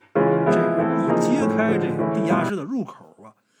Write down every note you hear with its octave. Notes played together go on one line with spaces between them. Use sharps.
C#3 E3 G#3 C#4 F4
F3 G#3 B3 E4
E3 A3 C4 E4 A4
C#3 F3 A#3 D#4 G#4
A2 F3 A3 C#4
D3 F3 G#3
E3 A3 C#4 E4
B2 G3 B3 E4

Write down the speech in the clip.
这一揭开这地下室的入口啊，